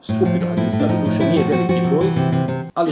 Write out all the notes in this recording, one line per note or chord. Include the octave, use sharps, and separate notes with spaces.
A2
F3
F3
A2 E4
A2
D4
F3 D#4
A2
F3 E4
A2 F#4
F3 F#4
F3 F#4
C3
E3
C3
C3
C3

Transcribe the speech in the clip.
skupinu hadisa, do duše nije veliki broj, ali